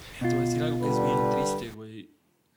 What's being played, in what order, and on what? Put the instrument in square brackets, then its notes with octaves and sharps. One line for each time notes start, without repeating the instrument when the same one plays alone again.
[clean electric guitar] B2 F4
[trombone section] D3 G3 B4